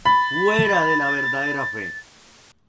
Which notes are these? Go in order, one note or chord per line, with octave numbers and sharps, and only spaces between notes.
B5 A6